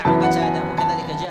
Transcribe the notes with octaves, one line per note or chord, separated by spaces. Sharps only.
F#2 E3 B3 E4 A5
F#5
G#5
A5